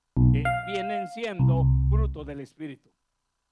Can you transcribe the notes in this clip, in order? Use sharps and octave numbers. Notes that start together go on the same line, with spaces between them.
B1
F5
C2